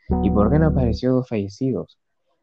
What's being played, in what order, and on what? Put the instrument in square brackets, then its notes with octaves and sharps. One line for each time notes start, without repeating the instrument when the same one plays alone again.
[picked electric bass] D1 F#3 B3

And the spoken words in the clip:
¿Y por qué han aparecido dos fallecidos?